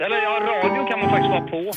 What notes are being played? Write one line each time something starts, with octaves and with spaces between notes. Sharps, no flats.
G#4
G3 A#5 C#7
E2 A2 C#3 G4